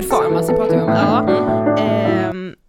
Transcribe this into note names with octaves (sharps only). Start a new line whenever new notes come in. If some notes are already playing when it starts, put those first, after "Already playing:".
Already playing: F#4
A4
E3
B3 A4
E3
B3
A2
D4
A2
D4 F#4
A2
D4
A2
F#3 E4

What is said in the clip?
liksom. Pharmacy pratar vi om eller? Ja. Mm. Ehm,